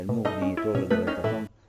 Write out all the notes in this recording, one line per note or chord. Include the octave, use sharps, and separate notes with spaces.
B2
A3 D#4 D#5
C#4
E4
B2 C#4 C#5
A3 B3 B4
D#3 C#4 D#4
A2 E3 E4